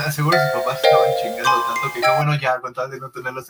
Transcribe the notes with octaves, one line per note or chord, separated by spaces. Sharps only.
C5 E5 F#5 F6 A6 A#6
A#4 C5 C#5 D#5 F5 G5
G#5 B5 C6 D6 G6
C7
D#5 G5 E6 G#6 D7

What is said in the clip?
Seguro sus papás estaban chingando tanto que dijo, bueno, ya, con tal de no tenerlos